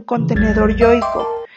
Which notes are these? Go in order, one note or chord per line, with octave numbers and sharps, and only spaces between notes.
C#3 E3
A1 E2 G3 G#6 A6
E5 F5 E6
D#5 E5 G5 C6 D6
A#4 A5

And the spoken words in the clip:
contenedor yoico